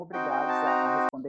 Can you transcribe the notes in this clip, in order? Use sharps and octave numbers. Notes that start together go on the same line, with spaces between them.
C4 D#4 F#4 G5
G5
A5
A#5